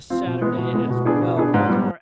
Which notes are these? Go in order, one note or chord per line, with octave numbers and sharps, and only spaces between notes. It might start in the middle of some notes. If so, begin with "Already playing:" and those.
F3 C4 F4
B2
G#3 B3
B2
G#3 B3
B2
B3 D4 G#4
B2
B3 D4 G#4
G#2
G3 B3